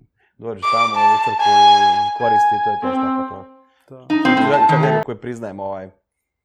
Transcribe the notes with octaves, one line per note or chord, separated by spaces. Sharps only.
D6
A5
G#5
G#5
C4
D#4
C4
A2
A5
D#3
A3